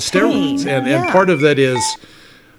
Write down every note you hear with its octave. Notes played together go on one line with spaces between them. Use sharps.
C#4
G5
D7
C#7
A5